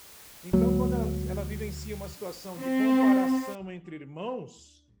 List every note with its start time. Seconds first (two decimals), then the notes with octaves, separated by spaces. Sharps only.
0.53 D2 F#3 G#3 A#3
2.60 C4